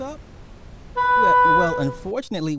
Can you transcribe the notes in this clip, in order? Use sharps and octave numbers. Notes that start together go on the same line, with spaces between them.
B4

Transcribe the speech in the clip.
up? Well, unfortunately,